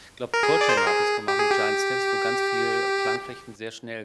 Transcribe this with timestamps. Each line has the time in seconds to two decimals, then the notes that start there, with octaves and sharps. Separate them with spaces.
0.34 A#4
0.43 G#4
0.61 D5
0.69 C5
0.77 A#4
0.87 G#4
1.28 G4
1.39 G#4
1.50 G4